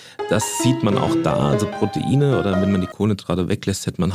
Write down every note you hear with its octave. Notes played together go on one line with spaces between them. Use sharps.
G#4
A#5
E4
C3
E3
D5
G#3
G5
F4
D#5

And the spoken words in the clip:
Das sieht man auch da, also Proteine oder wenn man die Kohlenhydrate weglässt, hat man